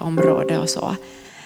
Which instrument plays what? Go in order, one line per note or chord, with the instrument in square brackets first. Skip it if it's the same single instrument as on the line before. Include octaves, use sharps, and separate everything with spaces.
[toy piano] C#4 G4 C5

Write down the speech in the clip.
område och så.